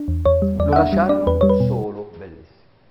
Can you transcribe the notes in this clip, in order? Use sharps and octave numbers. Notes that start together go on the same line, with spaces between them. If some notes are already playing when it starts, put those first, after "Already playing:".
Already playing: D4
E2
E2 C#5
G3
E2 D5
F#5
D4 E5
G3
D4 D5
E2 B4
G3 C#5
B4
B2